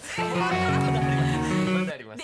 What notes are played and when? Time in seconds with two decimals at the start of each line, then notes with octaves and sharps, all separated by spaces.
0.18 F3 A4
0.35 F3
0.41 F#4
0.51 F#2 F#4
0.68 C#3
0.85 D#2
1.02 C#3
1.18 D#2
1.34 D#3
1.50 F#3
1.67 F#3